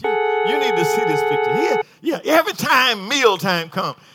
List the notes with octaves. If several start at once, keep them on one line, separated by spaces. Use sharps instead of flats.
G#4 A4 F#5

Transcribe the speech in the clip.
You, you need to see this picture. Here, yeah, every time mealtime comes,